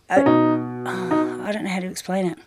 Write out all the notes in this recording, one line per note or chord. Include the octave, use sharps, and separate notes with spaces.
C#4
B2 D#4
D#4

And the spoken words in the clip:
Uh, I don't know how to explain it.